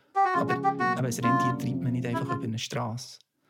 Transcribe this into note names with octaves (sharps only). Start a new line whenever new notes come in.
G4
F#4
C#3 F3 G#3 F4
F#4
G4
B2 F#3 A#3 F#4
F2 C#3 F#3 A#3 D4 F4
F2 C3 F3
C#3 F3 G#3 E4
F4